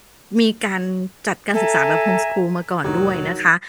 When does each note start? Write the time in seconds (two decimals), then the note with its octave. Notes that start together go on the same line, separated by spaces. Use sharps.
1.54 A4 E5 G#5 A#5
2.84 F1 A2 D#3 F#3 D#4 G4